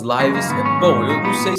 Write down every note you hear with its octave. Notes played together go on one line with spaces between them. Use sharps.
F#2 C#3 E3 G#3
A#3
G#2 D#3 B3
C#4
G#2 D#3
A#2 D#4
B3
A#2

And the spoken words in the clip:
lives. Bom, eu não sei